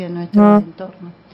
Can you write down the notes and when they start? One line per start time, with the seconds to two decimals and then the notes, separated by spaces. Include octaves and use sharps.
0.34 G#3